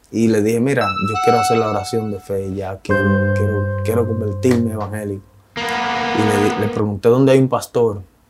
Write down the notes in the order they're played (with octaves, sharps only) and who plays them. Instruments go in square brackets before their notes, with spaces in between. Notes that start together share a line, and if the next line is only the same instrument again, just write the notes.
[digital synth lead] E6
[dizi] F#5
[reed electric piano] G2 C5 C6 G6
[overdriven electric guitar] A#3 B3